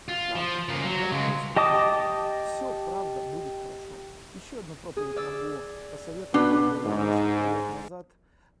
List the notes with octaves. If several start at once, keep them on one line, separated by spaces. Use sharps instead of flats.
F4
F3
C#3 A#3
F#3
C#3 G#3
G4 D#5 A5 D6 D#6
G#4
D5 E6
B2 D4 B4
G#2